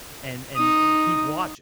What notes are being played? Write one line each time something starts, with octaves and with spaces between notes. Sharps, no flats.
D#4 D#6